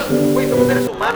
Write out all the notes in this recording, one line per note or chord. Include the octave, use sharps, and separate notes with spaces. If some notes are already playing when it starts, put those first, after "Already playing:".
Already playing: C5
D3 G3 B3 D4
C5
B2 G3 B3 B4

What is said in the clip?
güey. somos seres humanos.